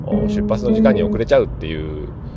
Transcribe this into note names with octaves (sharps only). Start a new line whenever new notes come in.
G#3
A3
G#3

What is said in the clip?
出発の時間に遅れちゃうっていう